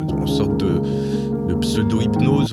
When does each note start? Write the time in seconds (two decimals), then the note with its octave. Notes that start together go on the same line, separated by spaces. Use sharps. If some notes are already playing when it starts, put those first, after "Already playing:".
Already playing: D#3
0.08 C#2
0.28 C#3
0.50 A#3
0.70 C#2
0.91 C#3
1.13 A#3
1.32 A#3
1.53 D#2
1.75 A#3
1.96 G#2
2.16 D#3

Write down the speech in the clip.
en sorte de de pseudo-hypnose.